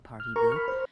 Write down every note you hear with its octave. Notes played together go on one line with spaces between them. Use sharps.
F6
A#4 A#5 C#6
B5 F6
C5